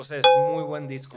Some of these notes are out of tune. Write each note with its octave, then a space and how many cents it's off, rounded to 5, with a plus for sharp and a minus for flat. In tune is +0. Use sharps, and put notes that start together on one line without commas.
C5 -35 G#5 -5